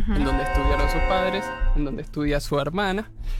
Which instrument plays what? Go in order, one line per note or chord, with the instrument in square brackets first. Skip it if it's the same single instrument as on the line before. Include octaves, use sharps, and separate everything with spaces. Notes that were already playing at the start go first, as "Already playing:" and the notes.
[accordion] D#2 C4 C5 F#5 A#5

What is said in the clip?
en donde estudiaron sus padres, en donde estudia su hermana.